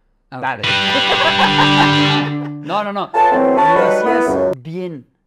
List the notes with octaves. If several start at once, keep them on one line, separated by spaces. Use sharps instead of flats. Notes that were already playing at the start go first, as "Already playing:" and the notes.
G3 B4
D3
F4 A4 B4 C#5 G#5 A5
E3 F#3 A3 B3 C4
C#4 B4 C#5 A5
F#3 G3 D#4 A4 B4
B3 E4 B4
C#2 F#2